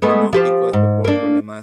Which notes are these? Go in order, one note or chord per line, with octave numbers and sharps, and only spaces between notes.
G#3 A3 B3
F3 G4 C5
G#2
A#3 D4